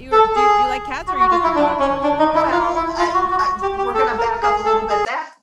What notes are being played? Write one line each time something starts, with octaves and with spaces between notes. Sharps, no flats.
A4
G#4
F#4
F#4
F4
E4
D4
C#4
D4
D#4
E4
F4
E4
F4
F#4
F#4
G4
G4
A4
A#4
G#4
A4
G#4